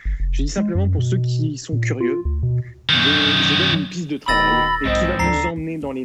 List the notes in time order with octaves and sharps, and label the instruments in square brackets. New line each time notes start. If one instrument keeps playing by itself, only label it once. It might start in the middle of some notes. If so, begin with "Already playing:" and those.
[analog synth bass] G1
F1
G#3
F#2
B2
A#2
F4
D2
B2
[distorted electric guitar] F#2 D#3
[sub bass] D#1 [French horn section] B2 D#3 [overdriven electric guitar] B5 [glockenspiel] E6 A6 A#6
[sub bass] B1 [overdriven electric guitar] G#2 C4 [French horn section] D#5
[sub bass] D2 [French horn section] D3 [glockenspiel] A#5 C7